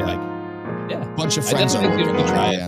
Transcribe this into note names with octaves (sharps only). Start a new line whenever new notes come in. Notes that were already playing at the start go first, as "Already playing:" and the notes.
Already playing: G#2 F3 F#3 A#3 D#4 F4
A#2 F3 G#3
G#3 G#4
F#3 F#4
F2 D#3 G#3 A#3 G#4
A#3 A#4
B3 B4
F#3 F#4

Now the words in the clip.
yeah. Like, Bunch of friends are working on it. Yeah.